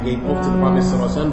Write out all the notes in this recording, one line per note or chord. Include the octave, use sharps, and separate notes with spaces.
F#3